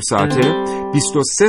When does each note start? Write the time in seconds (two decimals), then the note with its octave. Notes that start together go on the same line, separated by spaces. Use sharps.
0.18 D3
0.30 C4
0.42 G3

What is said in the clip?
ساعته 23